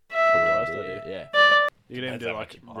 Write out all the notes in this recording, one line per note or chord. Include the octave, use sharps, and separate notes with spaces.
E5
D5